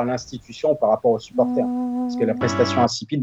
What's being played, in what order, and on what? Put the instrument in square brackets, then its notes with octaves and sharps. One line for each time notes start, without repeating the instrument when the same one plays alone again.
[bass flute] B3
[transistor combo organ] G2 C#4 E4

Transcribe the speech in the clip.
à l'institution ou par rapport aux supporters. Parce que la prestation insipide.